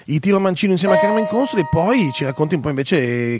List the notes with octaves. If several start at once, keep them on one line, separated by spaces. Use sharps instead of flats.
D#5 A#5